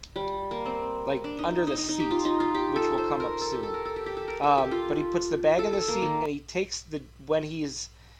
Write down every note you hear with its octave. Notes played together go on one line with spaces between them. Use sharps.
G3
A#3
C4
D4
D#4
D#4
D#4
D#4
G4
F4
D#4
F4
G4
A4
C5
A#4
A4
G4
A4
A#4
A4
G4
G4
A4
A#4
A4
G4
F4
A4
A4
A#3
D#3